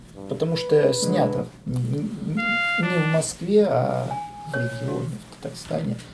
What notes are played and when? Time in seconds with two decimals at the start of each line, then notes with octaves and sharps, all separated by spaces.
0.15 G2
0.48 B4
1.02 D3 F#3 G#3
2.38 F5
2.83 D4
4.11 G#5
4.54 C#5
4.88 F#4